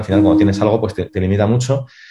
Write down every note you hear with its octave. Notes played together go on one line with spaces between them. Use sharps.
D#4